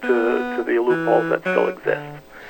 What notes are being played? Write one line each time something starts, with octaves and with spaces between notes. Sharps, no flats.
B3
E3
F#3
D3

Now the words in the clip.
to to the loopholes that still exist.